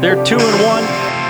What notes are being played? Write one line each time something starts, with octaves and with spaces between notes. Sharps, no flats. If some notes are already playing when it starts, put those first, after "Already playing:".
Already playing: D3 F3 D4
G4
D3
F3
D4